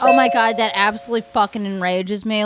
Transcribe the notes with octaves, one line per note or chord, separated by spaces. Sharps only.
C#5 F5 E7